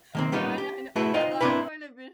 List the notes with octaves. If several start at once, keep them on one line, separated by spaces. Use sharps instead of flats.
D#3 A#3 C4
G3 A#3 B3 C#4 D#4 F4
G4
A3 E4 F#4 G#4 B4
D#4 F4 C5 D#5 G5
A#3 C4 D4 E4 B4